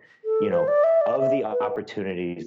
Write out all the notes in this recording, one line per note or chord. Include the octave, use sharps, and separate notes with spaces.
A4
C5
D5
E5
D5
E5
B4